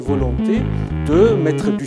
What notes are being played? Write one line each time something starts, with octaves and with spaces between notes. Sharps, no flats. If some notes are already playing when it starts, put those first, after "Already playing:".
G2
C2
A3
G#1
D#2
A1
C#3
G#3